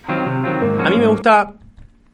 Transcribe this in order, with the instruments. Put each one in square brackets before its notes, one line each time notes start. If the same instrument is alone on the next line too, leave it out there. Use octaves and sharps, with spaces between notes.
[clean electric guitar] D#3 F#3 C4 F4
C3
D#3 F#3 C4 F4
[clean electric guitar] G#2 [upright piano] A#3
[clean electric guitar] F3 G#3 C#4 F#4
G#2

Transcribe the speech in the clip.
A mí me gusta